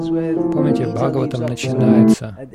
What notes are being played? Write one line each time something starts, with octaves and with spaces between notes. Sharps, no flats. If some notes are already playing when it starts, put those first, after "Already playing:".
Already playing: E3
F3
C4
A#3
C3
A2
A#2
A2